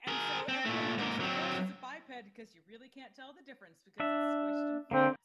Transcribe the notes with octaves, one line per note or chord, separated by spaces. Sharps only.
G#4 A#4
C4
A#2 A3
G#2 A#3
F#3 C4
D4 E5
D3 A#3 C4